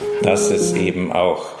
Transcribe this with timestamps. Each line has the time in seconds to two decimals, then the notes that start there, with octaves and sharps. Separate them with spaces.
0.01 G#4
0.21 G#3
0.40 G#4
0.60 F3